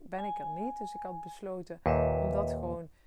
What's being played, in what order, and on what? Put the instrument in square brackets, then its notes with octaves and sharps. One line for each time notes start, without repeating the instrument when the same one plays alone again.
[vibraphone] G#5
[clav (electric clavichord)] D#2 A#2 [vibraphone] B4 D#5 E5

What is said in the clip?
ben ik er niet. Dus ik had besloten om dat gewoon